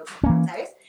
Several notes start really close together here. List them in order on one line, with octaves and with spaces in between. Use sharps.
C#4 A#3 E3